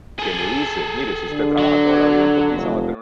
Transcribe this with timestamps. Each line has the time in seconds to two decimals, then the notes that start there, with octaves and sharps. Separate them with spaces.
0.19 G#4 A4
1.30 D3
1.59 F#3
2.53 F1